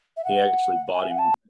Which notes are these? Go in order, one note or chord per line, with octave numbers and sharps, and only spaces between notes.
E5
F#5
F#5
G#5
E5
F#5
A5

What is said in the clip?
He actually bought him